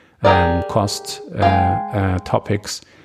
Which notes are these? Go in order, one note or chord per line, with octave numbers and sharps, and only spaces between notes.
G4 G#4 A#4 D5
G#3 F5 G5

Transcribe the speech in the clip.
um, cost uh, uh, topics,